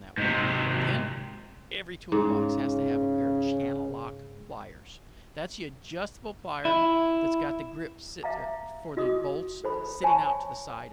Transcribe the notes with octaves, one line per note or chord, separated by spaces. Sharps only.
G#2 C3
G#2 C#3
E4
E5 F5 A#5 D6
F4 F#4 D#5 D6 D#6
A4 C5 B5
C5 C#5 G#5 A5 B5 C#6